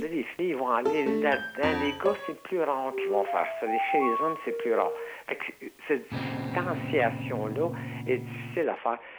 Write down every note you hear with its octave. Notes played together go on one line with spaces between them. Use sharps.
A4
A3
G6
F2
F#7
C#5
G4
F5
E5
G5
G5
C#6
A#4
A#2 C#3 B3 C4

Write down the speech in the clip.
là, les filles vont aller là-dedans. Les gars, c'est plus rare qu'ils vont faire ça. Les- Chez les hommes, c'est plus rare. Fait que cette distanciation-là est difficile à faire.